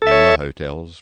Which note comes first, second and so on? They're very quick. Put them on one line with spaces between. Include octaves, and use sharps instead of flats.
A4 E5 C#5